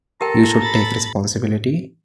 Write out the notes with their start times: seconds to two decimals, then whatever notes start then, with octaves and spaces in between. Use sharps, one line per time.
0.21 G4 A4 A#4 G5 A5 A#5
0.61 B5 A6